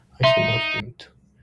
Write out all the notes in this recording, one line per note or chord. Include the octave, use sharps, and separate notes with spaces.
D#4 E5 C6